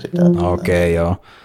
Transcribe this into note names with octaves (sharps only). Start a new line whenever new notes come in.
F3